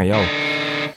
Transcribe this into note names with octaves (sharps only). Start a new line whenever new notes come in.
D3 D#4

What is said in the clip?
aan jou.